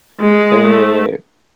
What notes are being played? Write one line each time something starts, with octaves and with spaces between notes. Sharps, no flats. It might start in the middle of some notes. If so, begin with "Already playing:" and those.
G#3
A3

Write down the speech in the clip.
É,